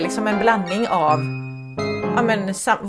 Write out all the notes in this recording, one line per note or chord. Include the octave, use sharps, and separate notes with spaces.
G#3 C4 E4 C5
G4 G#4 B4 D5 F5 G5
E6 F6 A#6 C#7
C3 D#7
G#1 C#3 G#3 E5 D#6 C7
D3 F3 F#3 G#3 G#4 C5